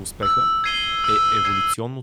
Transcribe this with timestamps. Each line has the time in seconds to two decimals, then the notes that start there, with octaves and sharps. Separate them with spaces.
0.23 E6
0.64 G#6 C7 D#7 G7
1.04 E6
1.45 G#6 C7 D#7 G7